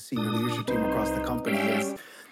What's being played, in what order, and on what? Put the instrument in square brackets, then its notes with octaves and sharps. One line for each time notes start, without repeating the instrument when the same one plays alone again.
[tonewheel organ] A#2 D4 D#6
[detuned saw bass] C2 [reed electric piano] C4 B4 [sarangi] D#4 [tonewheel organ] C5
[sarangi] G3 [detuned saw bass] C#4 [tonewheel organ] E5 F5 G5